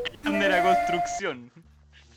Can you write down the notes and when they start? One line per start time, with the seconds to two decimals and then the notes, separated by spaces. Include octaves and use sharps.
0.24 D4
0.33 E5
0.42 D5
0.51 F5